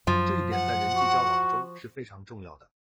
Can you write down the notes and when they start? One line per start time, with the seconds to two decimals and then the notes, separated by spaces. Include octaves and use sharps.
0.07 F#2 F3
0.51 F#5
0.96 F#4